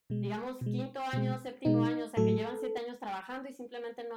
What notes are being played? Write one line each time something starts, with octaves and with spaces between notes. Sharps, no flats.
B2 G#3
B2
G#3
B2 G#3
B2 G#3 D#4
A2 F#3 A3 A4